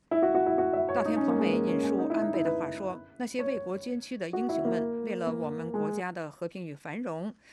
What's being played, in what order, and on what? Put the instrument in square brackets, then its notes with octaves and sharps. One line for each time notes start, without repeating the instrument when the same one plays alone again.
[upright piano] E4
F#4
F#4
E4
F#4
E5
C#5
D#4
C#4
A#3
G#3
A#3
C#4
C#4
D#4
E4
D#4
E4
B4
C#5
F#4
E4
A#3
A#3
G#3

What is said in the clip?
稻田朋美引述安倍的话说：“那些为国捐躯的英雄们，为了我们国家的和平与繁荣，